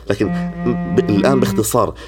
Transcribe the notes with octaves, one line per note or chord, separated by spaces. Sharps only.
F3
F3
G3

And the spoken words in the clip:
لكن ب... الآن باختصار